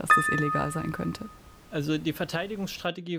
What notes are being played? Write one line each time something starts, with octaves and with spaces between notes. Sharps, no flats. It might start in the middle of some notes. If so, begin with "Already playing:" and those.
D#6 A6